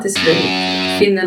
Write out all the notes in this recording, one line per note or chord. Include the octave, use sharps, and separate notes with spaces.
F#2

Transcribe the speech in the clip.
till slut finner